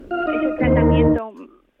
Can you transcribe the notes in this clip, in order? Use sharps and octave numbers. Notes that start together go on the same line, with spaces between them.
F4 F5
D#4 D#5
D#2 D#3 A#3 C4 D#4 C5
A#3 A#4
A#3 A#4